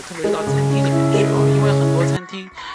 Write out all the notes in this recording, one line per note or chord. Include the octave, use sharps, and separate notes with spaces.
G#3
C#3
C#4
E4
G#3
C#3
C#4
E4